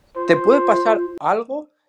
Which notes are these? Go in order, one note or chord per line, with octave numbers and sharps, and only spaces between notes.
F4 C5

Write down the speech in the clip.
Te puede pasar algo